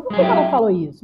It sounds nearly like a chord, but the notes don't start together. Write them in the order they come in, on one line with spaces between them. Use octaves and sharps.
G#3 G#4 F#3 E4 G4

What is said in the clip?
Por que, que ela falou isso?